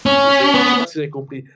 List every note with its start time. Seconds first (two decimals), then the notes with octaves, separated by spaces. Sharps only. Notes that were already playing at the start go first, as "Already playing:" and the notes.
0.06 C#4
0.54 B3